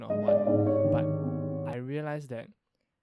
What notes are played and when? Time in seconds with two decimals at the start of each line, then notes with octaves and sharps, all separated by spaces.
0.10 G#3 D#5
0.28 D5
0.47 G#2 D5
0.66 C#5
0.84 D#3
1.22 C4